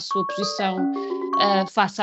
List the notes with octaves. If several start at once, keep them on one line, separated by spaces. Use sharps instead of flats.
C#6
D5
A4
F5
C#4
G4
F#4
F#4
C#6
G5